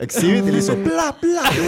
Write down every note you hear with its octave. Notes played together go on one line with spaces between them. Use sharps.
G3